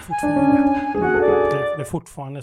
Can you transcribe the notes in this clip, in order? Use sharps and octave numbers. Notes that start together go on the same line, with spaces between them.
G#5
D4
C#4
D4
G#4
F#4 F#5
A4
D5
G#4